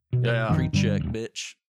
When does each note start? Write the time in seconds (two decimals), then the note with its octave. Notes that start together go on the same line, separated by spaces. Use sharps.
0.13 B2
0.49 A#1 F#2 D#3 F3
0.73 G2 D3 G3
1.00 D#1 A#1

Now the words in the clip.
that Yeah. pre check, bitch.